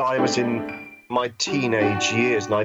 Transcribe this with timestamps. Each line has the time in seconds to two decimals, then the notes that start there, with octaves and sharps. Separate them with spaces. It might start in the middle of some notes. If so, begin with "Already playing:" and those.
0.18 G#3 A3 C4 D4 E4 G4
0.69 D7
1.47 G3 F#4
1.80 D4 F#4 G4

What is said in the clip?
I was in my teenage years and I